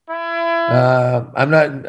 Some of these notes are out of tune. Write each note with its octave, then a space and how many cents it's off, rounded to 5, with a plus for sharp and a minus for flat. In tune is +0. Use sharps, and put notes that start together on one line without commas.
E4 +30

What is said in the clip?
Uh, I'm not.